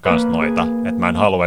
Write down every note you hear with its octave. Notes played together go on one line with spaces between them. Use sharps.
A#3 B4
G#4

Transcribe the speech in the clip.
kans noita, että mä en halua,